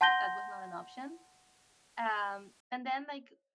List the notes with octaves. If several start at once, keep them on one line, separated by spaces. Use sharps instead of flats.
F#5 A5 C6 G6 A#6 G7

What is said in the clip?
that was not an option. Um, and then like